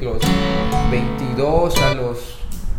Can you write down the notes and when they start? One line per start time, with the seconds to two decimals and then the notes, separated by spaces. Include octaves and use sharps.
0.22 D#3 F#3 G#3 A3 B3 C#4 B4
0.56 D2
0.72 D3 F#5
1.76 A2 C#3 B4 D5